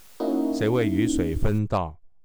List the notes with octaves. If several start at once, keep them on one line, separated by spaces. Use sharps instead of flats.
A#3 C#4 D#4 E4 F#4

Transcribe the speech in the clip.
谁为雨水分道？